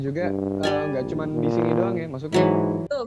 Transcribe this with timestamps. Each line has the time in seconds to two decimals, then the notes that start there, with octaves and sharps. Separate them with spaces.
0.20 G2
0.63 G3 D5 G#5
0.99 A#1
1.33 A#2
2.32 G#2 E3 F#3 E4